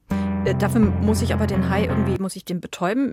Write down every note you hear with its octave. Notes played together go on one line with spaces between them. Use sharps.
F2 G3
C3
F2 G3
G3
C3
G#3
F2 F#3
F#3
C3 F3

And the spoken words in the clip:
Äh, dafür muss ich aber den Hai irgendwie, muss ich den betäuben?